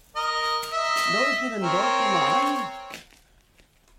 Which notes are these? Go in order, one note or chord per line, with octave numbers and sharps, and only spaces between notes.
A#4 D#5
D#5 E5
C4 A#4 C#5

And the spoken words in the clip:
넓기는 넓구만.